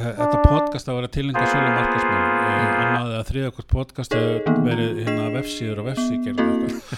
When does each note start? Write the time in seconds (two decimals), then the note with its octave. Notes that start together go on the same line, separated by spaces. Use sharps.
0.19 D4
1.34 A#3 B3 F4 G#4 C5
4.11 D#4 G#4 A4 C#5 D#5
4.46 D#3 E3 A#3 B3 D#4
4.71 F4
5.07 D4 G#4 D#5 C7 E7
5.97 B3
6.38 A#3 C4 E4 F#4 A4 D#5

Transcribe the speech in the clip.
þetta podcast að vera tilenga sölu markasmálum, uh, Mm. annað eða þriðakvort podcast hefur verið hérna vefsíður og vefsígerð og eitthvað,